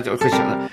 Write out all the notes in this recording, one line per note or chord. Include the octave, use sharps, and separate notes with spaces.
A4
C3 G3 A#4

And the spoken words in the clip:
就会想着。